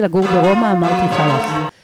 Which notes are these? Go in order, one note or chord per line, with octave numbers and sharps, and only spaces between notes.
F3 A#3
F4
F3 A#3
G2 D3 C#5
G#3
D3